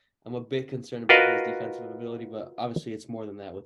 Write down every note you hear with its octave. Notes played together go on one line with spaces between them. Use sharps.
F4 F#4 A#4 B4 D#5 F5